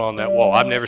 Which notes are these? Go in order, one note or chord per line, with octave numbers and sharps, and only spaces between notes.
G3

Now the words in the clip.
on that wall. I've never